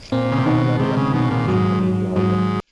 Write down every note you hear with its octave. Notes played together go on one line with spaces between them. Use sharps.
A#2 C4
C#3
C3
B2 D#3
C3 G#3
C#3
B2 D#3
A#2
G#2 F#3
F#3
G#2 F#3